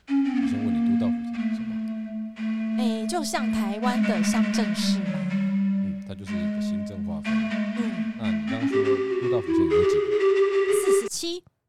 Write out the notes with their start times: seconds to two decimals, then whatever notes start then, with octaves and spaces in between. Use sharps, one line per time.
0.09 C#4
0.25 C4
0.35 B3
0.41 A#3
1.34 A#3
1.38 A3
2.37 A3
3.35 A3
3.84 G#3
3.94 A3
4.02 G#3
4.13 A3
4.22 G#3
4.33 A3
4.43 G#3
4.53 A3
4.62 G#3
4.76 G#3
4.81 G3
5.05 F#3
5.30 G3
6.28 G#3
7.26 A3
7.50 G#3
7.75 A3
7.83 A#3
7.92 A3
8.23 A3
8.48 C4
8.60 C#4
8.72 G4
8.85 G4
9.10 F#4
9.22 F#4
9.46 E4
9.70 G#4
9.83 G4
9.96 G#4
10.11 G#4
10.20 G4
10.36 G4
10.52 G4
10.68 G#4
10.85 G4